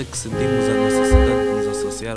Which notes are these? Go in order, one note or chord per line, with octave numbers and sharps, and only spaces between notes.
G#1 C4 G#4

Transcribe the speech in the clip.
é que sentimos a necessidade de nos associar